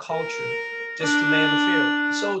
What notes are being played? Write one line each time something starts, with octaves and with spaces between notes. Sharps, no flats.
A#4
D4